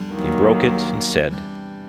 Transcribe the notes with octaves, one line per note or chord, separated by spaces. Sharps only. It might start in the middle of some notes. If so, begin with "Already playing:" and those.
D#2 D#3 F#3 A#3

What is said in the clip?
he broke it and said,